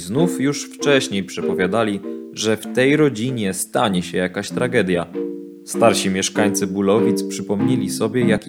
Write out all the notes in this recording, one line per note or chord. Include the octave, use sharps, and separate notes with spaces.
C4 E4 A#4
C4 E4 A#4
A#3 E4 G4 A#4 D5
A#3 E4 G4 A#4 D5
A3 E4 A4 D5
A3 E4 A4 D5
F3 C4 E4
F3 C4 E4
G3 D4 F4 A#4
G3 D4 F4 A#4
G3 D4 G4 A#4
G3 D4 G4 A#4
D3 G3 C4 E4
D3 G3 C4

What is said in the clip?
znów już wcześniej przepowiadali, że w tej rodzinie stanie się jakaś tragedia. Starsi mieszkańcy Bulowic przypomnieli sobie, jak